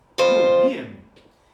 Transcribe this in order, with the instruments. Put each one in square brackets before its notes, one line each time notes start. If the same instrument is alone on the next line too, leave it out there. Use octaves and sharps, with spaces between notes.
[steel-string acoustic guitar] F2 F4 C5